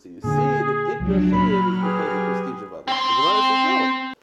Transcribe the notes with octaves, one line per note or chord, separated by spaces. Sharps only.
A#2 D3 G#4
C#2 F3 F#3 D4
A#2 F#3 B5 F6
G4 G#4 B4
C4 C6